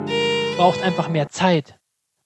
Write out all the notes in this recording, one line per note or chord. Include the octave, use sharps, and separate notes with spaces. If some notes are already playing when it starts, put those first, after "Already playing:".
Already playing: G2 D3 F3 G#3
A#4
B4